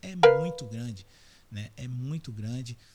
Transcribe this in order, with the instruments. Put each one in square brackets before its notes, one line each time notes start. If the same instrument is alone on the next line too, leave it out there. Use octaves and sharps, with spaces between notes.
[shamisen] A#4 B4 F5